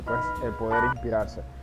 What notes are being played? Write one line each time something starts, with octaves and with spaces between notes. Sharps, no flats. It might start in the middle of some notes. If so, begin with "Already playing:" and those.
D#5 B5 F6
A5 B5 D6 F#6 A#6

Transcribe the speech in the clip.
pues, el poder inspirarse.